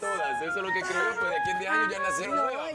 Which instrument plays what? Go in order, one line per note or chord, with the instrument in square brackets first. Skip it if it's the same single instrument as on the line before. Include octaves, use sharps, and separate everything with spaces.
[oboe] A4
G#5
F5
A#5
F#4
F4
A#4
G#5
D#4
C#5
E5